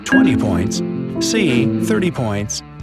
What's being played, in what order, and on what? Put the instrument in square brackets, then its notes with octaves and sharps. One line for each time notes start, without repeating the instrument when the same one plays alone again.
[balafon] C4 [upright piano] E4
[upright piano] A3
F3
F3
C3
E4
A#3
A2
F3